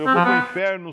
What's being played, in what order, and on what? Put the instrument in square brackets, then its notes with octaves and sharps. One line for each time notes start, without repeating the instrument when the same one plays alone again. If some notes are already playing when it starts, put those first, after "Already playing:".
[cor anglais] C4
F3
B3